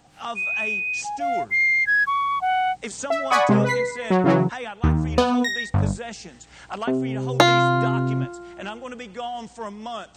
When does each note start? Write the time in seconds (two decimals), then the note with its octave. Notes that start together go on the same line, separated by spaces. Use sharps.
0.36 D#7
1.04 G#5
1.19 F5
1.51 C7
1.87 G#6
2.07 C#6
2.41 F#5
3.10 E5
3.30 D5 F#5 G#5 B5 C#6 D#6
3.49 C3 G#3
3.64 B4 B6 C7
4.10 F#3
4.24 C#3 E3 F#3
4.84 D#2
5.18 B3
5.44 A#6
5.74 G1
6.87 C3
7.40 F4